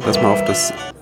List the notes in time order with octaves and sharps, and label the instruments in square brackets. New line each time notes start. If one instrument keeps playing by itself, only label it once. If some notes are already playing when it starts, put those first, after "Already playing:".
[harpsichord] C2 A#2 B3
[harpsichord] E3 G3 A#3 [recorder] E5
[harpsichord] D4 F4
D4 C#5 F#5